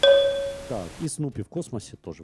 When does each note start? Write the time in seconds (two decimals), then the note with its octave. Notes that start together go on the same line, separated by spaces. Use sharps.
0.03 C#5